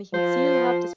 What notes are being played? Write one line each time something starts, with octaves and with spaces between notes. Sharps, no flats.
F3 C5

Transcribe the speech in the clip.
ich ein Ziel habe, das